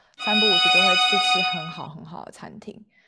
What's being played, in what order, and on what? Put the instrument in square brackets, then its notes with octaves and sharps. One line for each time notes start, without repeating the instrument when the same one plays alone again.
[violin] F#5 D#6